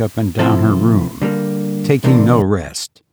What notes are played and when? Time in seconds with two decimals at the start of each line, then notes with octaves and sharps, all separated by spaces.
0.39 C3 F3 C4 E4 A4
1.22 D3 G3 A#3
2.04 C2 C3 E3 A#3 D4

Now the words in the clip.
up and down her room, taking no rest,